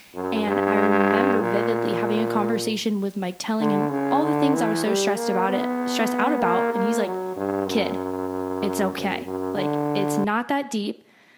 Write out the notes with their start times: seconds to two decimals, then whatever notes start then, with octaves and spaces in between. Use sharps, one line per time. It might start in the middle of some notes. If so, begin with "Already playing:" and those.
0.15 F#2
0.47 G2
1.40 A#2
3.60 D3
3.91 C#3
4.23 D3
4.54 E3
4.85 G3
5.16 A#3
5.48 B3
6.42 A#3
6.74 A#3
7.05 F#3
7.36 G2
7.67 F#2
8.93 F#2
9.25 F#2
9.56 D3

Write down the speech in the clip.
And I remember vividly having a conversation with Mike telling him all the things I was so stressed about it, stressed out about. And he's like, kid, it's okay. Like, it's not that deep.